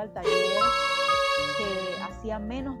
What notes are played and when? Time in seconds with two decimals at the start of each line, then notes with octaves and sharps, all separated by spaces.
0.25 G#4 A4 C#5
0.57 C6 E6
1.08 D#6